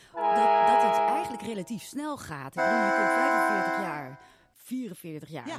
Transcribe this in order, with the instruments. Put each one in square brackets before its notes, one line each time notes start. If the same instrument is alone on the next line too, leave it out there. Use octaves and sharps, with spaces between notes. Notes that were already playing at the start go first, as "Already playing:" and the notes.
[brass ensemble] G#3 E4 A#4 G#5
[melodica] C4 E4 C5 F#5